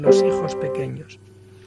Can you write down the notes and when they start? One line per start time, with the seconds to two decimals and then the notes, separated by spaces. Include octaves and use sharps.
0.06 G3 C4 G4